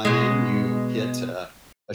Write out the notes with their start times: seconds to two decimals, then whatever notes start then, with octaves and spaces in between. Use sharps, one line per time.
0.05 B2 G#3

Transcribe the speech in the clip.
and then you hit a, a